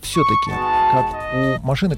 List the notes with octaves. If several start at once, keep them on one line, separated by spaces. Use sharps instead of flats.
C#6
G#3 B3 D#4 F#4 A5
D#5